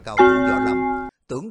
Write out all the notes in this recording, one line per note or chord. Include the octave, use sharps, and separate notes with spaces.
C4 F#4 G#5 F6 C7